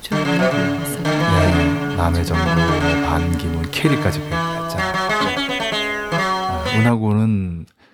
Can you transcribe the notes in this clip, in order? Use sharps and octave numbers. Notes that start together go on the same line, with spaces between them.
D3
C#3
B2
C#3
D3
E3
D3
C#3
F#3
E3
E3
D3
C#3
D3
E3
F#3
F#3
G#3
C#4
B3
C#4
B3
A3
G#3
E3
F#3
B3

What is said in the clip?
저 은하구 발사도 별개. 예, 남의 정부, 뭐 반기문, 캐리까지 그 얘기를 했잖아요. 예. 아, 은하구는